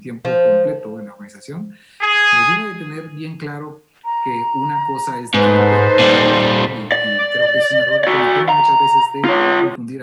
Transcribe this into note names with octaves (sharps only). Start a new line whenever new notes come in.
F3
G#4
A#5
G#2 D#4 A4 B4 C5
A#2 G3
D5
F#4 D5
A#5
F4 C#5